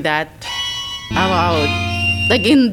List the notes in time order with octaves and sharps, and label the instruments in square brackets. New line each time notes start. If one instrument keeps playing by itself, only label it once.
[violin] B5 C#6
[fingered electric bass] F#2 A2 [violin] A3 B4
[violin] F4 D#6
F7